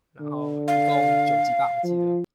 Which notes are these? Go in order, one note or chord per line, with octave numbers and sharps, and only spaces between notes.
D3
F5
F3